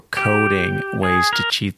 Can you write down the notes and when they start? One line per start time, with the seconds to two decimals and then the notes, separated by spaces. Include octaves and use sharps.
0.17 G4
1.03 G#4
1.33 A#4